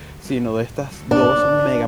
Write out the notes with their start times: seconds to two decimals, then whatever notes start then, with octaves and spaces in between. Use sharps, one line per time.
1.11 D4